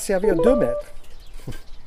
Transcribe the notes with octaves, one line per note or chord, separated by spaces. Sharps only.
A4
E4
B4
D5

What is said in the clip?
servir deux maîtres.